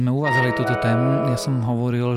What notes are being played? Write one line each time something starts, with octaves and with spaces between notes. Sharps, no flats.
A2 E3 G#3 A#5
F#5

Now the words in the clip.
sme uvádzali túto tému, ja som hovoril,